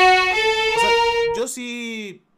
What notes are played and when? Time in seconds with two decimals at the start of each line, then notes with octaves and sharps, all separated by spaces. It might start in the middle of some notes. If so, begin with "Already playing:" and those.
Already playing: F#4
0.33 A4
0.75 A#4